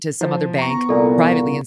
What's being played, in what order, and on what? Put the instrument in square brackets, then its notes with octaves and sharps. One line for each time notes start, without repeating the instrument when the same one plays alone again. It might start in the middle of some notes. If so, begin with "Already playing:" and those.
[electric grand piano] F3 [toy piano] E4 C5 F#5
[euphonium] B3 [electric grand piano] A#5 C#6
[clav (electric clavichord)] C2 A#2 [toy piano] A4 D5